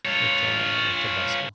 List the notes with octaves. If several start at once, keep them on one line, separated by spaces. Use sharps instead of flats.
F4 C#5